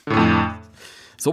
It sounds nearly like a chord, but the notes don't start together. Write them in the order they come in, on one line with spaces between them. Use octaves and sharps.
D3 A2 A3 F2